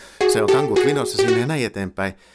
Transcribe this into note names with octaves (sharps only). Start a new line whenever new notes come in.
F#4 G#4
G4 A4
F#4 G#4
G4
F#4